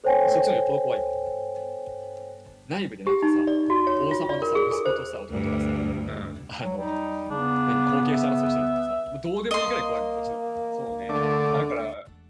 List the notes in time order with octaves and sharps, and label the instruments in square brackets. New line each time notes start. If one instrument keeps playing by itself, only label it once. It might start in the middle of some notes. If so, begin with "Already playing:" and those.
[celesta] A4 C5 C#5 G5 G#5
[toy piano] G4
D#4
D5
F#4
C#5
F4
D5
A#4
G#4
A4
C5
[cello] D2 G2
[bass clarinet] F#3
[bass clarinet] G3 [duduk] D#4
[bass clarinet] C#3 [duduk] B3 [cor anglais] D4
[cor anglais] E5
[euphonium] A#3 [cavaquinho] D#5 C6
[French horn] D3 [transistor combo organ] A3 D5